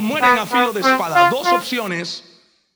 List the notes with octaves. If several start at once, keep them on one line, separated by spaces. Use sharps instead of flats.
B3
B3
C4
F4
F4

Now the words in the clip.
mueren a filo de espada. Dos opciones